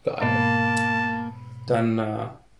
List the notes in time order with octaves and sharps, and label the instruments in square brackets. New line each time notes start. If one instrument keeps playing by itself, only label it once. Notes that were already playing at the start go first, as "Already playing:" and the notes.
[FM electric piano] G#2 B2 B5 [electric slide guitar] A#3 [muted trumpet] A5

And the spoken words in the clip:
Geil. Dann äh,